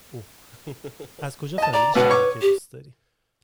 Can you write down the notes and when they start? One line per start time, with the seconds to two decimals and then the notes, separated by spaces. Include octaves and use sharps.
1.58 D#5 A5
1.74 D5 A#5
1.95 C#2 B2 B4 F#5
2.10 C#5 C#6 D6
2.42 G4